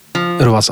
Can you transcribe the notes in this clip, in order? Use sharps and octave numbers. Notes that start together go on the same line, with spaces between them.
F3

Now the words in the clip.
Er was